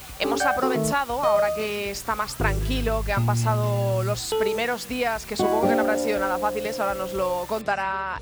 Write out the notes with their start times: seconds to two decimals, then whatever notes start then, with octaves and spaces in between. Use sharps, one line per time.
0.23 C#4 D4 G4 A4
0.40 D5 F#5 G5 G6
0.63 C4 F#4 A4
0.75 D#3 A3
1.23 D#5
2.40 G#1
3.17 A#2
4.32 A4
5.39 E4 F#4 D#5
5.62 A#3 D4 G4 C5